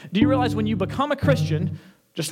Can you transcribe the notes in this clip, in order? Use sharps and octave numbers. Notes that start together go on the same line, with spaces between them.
D2 G#2 D4
G2 D3 D#3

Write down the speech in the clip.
Do you realize when you become a Christian, just